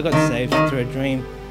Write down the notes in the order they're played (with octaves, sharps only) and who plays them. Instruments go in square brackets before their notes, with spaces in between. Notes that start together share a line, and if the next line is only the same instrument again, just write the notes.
[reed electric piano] D3 [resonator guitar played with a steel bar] D#3
[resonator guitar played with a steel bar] D#3